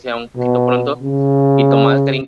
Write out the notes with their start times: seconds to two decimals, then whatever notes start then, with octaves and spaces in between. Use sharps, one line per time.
0.36 B2
1.02 C#3